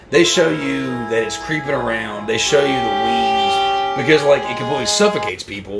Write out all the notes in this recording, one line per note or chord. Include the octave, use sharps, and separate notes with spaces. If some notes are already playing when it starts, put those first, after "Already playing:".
F4 C5
E4
C#4
E4
A#4
G#4
G4
F4
E4
F4
E4
C#4 G4
G#4
G#3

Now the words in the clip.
They show you that it's creeping around. They show you the wings because like it completely suffocates people.